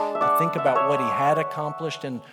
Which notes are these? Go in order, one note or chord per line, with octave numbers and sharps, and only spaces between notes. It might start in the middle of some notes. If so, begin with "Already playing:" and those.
Already playing: G#3 D4 A5
E5
D5 F#5
E5
F#5
C#5 E5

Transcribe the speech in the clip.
to think about what he had accomplished and